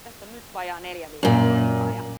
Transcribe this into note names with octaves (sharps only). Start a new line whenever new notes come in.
F#2 A#2